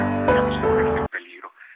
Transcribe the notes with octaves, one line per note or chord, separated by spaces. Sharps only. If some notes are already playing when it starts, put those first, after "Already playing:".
Already playing: G1 G2 D3
D2 B4
E1 A4